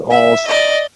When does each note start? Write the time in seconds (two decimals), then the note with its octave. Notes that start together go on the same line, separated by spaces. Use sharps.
0.11 E5
0.48 D5 D#5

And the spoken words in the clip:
on,